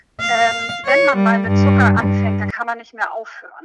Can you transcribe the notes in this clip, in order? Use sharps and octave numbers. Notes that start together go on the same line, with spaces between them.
F5
C#5
G3
G2
G2